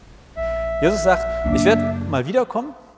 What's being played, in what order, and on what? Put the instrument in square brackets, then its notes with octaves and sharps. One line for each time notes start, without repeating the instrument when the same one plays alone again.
[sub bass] A#1 [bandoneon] E5
[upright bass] F#2 C#3 [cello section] A#3 D4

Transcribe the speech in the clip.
Jesus sagt, ich werde mal wiederkommen